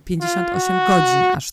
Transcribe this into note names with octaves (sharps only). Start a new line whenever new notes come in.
F4
F#4